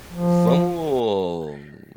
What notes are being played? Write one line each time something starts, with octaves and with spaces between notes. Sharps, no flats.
F3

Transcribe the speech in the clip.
vamos